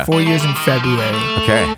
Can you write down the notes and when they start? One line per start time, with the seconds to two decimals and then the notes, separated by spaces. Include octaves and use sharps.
0.12 G3
0.27 A3
0.40 G3
0.55 D#3
0.69 F3
0.83 F3
0.98 G3
1.13 A3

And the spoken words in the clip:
be four years in February. Okay.